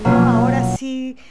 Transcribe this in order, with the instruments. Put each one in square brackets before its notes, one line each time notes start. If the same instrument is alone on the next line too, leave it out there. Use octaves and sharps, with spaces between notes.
[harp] B2 F#3 A#3 C#4 F4